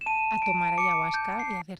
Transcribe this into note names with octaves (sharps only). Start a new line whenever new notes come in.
E7
A5 D#7
A5 D7
D6 C#7
G6
C7